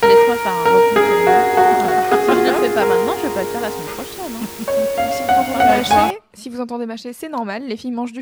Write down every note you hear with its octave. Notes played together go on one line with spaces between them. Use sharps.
A#4
A#4
G#4
F#4
F#4
F#4
G#4
F4
F#4
G#4
A#4
C#5
F5
F#5
F#5
G#5